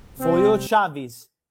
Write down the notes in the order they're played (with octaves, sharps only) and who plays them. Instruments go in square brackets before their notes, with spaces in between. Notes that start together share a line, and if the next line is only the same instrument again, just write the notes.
[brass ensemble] C3 G3 C4